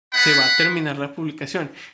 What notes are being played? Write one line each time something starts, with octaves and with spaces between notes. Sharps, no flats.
B3 E4 F#5 B5